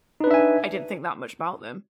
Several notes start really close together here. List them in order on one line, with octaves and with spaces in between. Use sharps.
D#4 B4 D4 E5 G#5